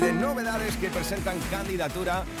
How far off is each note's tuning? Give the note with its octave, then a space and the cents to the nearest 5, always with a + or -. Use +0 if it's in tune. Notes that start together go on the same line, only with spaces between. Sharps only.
A#3 -15 F4 +30